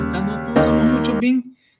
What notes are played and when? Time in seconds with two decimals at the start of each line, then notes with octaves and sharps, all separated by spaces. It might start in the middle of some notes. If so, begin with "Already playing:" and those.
Already playing: D#2 C#3 G3
0.56 D#2 D#3 A#3 D#4